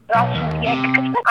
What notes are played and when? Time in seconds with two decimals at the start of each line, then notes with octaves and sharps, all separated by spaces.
0.15 B1
0.35 D#2
0.66 C3